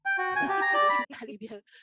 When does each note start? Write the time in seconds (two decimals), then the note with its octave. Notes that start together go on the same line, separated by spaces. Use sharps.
0.06 G5
0.18 F#4
0.36 G#5
0.49 G4
0.62 A#5
0.74 D5
0.89 B5